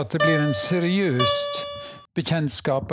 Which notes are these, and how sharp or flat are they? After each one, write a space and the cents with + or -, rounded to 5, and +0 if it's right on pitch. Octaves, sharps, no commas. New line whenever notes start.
D5 +20
D5 -35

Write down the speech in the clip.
at det blir en seriøst bekjentskap,